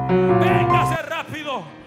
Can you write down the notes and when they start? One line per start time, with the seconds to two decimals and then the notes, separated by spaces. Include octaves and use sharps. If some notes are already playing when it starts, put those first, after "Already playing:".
Already playing: C2
0.09 F#3
0.29 A#2
0.50 C2
0.70 C2 C6